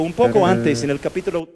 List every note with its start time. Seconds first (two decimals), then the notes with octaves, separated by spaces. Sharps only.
0.24 A#2
0.35 C#3
0.46 A#2